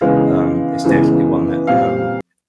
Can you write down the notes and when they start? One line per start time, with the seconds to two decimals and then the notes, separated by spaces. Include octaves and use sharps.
0.01 C#3 E3 G#3 B3 F5
0.84 C#3 E3 G#3 B3
1.67 A#2 G3 C4 F5